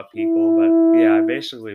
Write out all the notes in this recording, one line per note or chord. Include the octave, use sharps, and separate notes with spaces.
E4